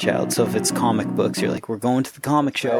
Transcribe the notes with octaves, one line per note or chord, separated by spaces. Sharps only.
B2 F#3 D#4 F4
B2 F#3 E4 F#4
F4 G4
B2 F#3 C#4 D#4
B2 F#3
B2 F#3 D4 E4